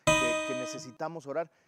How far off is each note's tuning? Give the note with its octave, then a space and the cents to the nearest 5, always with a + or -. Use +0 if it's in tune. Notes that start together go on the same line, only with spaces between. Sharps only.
D#4 +10 D#5 +0 B5 +0